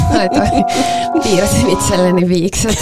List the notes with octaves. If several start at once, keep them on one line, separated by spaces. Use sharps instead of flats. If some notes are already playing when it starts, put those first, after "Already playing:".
Already playing: B3 F4
B2
F4
G3
F4
B2
C#4
C#4
E4
G#3
E4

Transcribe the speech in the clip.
laitoin, piirsin itselleni viikset.